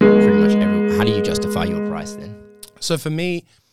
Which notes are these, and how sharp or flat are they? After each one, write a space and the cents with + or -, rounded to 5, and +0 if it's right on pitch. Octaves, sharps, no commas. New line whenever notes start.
G#3 +0 B3 -40